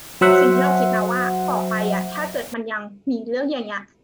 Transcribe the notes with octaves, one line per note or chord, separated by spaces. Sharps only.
F#3 C5 E5 F#5